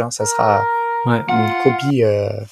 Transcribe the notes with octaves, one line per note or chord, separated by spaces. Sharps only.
A#4
F4 F#5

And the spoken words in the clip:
Hein, ça sera une copie